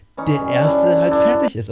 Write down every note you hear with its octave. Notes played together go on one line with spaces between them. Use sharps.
E3 C#4 D#4
G3
F#2 D4 E4
C#3
F#2 D4 E4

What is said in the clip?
der Erste halt fertig ist.